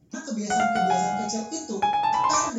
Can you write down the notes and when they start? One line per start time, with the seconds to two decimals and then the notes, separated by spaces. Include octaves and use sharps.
0.50 F#5
0.60 F5
0.75 F#5
0.90 G#5
1.82 G#5
1.93 G#5
2.03 A5
2.14 B5
2.24 C6
2.33 D6